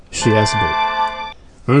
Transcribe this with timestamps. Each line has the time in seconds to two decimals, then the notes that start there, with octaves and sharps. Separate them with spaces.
0.21 A3 C5 A5 D6 F#6